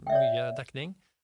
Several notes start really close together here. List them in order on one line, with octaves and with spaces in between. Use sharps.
G5 E5 D5 C#5